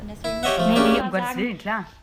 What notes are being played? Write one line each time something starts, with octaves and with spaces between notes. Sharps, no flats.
E4
G4 C#5 D#5 E5 F#5
F3 A3
A3 A#3 C#4 D4 G4 G#4